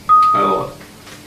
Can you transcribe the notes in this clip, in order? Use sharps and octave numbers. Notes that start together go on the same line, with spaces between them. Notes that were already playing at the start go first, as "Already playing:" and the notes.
D#6